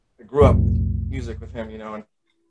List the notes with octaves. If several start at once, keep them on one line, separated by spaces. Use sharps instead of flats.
B1 F2 A2